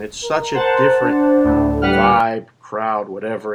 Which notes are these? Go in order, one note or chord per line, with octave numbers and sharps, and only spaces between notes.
A#4
C5 F#5 A5
D4
D2 A2
G3 B4 F#5 F6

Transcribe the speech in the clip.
It's such a different vibe, crowd, whatever.